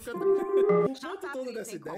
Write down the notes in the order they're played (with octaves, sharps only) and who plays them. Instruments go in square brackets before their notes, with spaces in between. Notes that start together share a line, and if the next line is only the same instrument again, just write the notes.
[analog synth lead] F4
G4
F4
G4
G#4
[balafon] F3